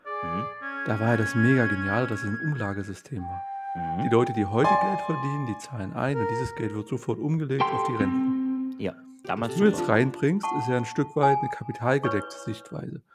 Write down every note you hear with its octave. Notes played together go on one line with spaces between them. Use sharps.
G#4 D5
C#4 G#6
G5
D5 G#5 C6
A#4
G4 A4 G5 C6
C4
G4
A4
C3
D4
F3
F#5 A5 C#6
G#5
B4 C#5 C#6